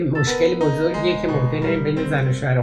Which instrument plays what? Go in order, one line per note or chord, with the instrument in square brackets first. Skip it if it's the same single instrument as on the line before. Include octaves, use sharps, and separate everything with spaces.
[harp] A4
[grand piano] B3 [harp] A#4
[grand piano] D#4
G#3
B2
[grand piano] G3 [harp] A#4
[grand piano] C4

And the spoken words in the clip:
مشکل بزرگیه که ممکنه بین زن و شوهر.